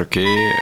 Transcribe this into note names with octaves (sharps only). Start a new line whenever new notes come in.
B5
A#5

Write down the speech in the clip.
okay,